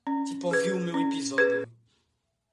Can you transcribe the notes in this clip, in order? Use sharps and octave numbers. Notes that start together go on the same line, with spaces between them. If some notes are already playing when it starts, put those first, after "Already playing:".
C#4
G#4 B4
C#4
G#4 B4